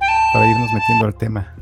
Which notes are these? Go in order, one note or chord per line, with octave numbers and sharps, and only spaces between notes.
G5
A5
A5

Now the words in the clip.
para irnos metiendo al tema.